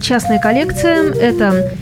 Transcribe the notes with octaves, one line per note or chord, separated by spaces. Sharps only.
F5
F5
F#4
D5
G4
A#4
F4
C#5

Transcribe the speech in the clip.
частная коллекция. Это